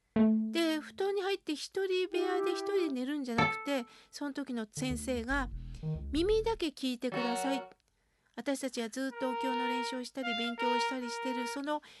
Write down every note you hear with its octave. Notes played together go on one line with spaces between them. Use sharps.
A3
E4 G4
A4
D3
D2
F#1
E1
D#3
C#2
E1
E1
F#3 F#4 A#4
A#4
F5
A#4
A#4